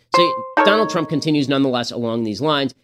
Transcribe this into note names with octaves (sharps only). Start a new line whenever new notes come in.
C5
D#4 A4 A#4 C#5